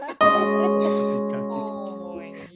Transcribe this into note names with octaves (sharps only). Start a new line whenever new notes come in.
G#3 C#4 F#4 D#5